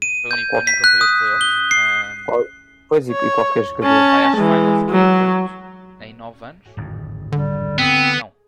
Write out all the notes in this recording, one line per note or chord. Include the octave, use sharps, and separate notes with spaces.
D#7
G6
B6
F#6
D#6
G7
C7
C#5
C#4 A5
E3 G#3
F#3
D1 G#1 F2
D3 G3
B3 C4